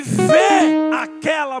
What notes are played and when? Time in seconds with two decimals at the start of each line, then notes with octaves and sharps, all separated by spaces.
0.19 F#4
0.29 D#5
0.40 A4
0.50 D#4
0.61 D#4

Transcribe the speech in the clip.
vê aquela